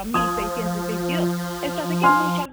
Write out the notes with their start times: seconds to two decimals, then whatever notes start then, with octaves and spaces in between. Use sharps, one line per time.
0.14 F3 D#6 G#6
2.03 G#5 C6 F6